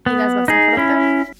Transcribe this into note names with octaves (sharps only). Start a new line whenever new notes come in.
B3
D#4 G#4
C#4 E4